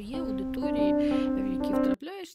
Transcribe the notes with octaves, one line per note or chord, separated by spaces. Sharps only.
C4
D4
D4
C4
D4
C4